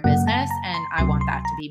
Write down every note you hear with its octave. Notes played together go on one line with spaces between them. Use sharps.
F#2 C#3 F#3 A#3 F#5
A5
A#5
C6
C#2 C3 F#3 C6
C6
A#5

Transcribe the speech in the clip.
business and i want that to be